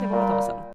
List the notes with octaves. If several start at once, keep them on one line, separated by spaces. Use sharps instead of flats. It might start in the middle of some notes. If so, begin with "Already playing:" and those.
Already playing: G3
A#2